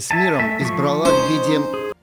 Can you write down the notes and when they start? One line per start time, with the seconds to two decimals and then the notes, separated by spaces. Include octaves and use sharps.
0.11 E5 G#5 A5
0.39 A3 E5
0.61 F3 C#6
1.05 C#4 D#4 C5
1.74 G#4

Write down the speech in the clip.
с миром избрала в виде